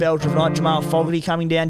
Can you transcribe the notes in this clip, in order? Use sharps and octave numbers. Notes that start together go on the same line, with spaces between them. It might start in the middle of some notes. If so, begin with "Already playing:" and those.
D3 F3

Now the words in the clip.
belter of night. Jamal Fogarty coming down.